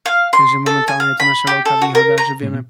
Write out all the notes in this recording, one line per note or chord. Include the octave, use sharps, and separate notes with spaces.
F5
C6
A4
G#5
F5
B5
G4
A4
F#4
A#4
A#5